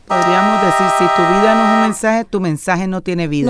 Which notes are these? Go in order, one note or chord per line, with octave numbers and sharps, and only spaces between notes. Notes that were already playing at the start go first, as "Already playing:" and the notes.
G4 D#5 E5 A#5